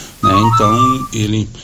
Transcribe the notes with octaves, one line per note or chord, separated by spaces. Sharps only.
D#6
C#6
A#5
E6
D6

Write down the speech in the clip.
Né? Então, ele